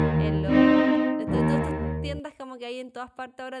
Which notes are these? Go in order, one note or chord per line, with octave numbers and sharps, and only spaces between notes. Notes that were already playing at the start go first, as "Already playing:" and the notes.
Already playing: D#2 D#3
C4 D#4
D#2 D#3